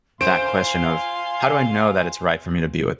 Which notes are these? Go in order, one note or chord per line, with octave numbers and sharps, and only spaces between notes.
C5 F5 G#5 C6 D7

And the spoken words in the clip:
that question of how do I know that it's right for me to be with